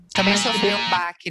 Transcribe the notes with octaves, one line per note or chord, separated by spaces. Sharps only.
A#2